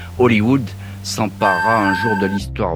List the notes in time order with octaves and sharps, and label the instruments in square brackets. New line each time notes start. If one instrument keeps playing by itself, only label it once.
[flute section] A5 G6